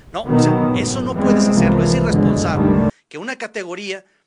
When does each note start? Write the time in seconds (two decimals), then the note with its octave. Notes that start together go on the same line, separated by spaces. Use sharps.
0.25 B2 D#3 F#3 B3
0.70 F#2 A2
1.14 E3 G3 G#3 B3 C4
1.51 C2 C3 E3 F3 A#3
2.06 F#1 E2 A2 D3 G#3
2.51 C2 A2 D3 D#3 G3 A3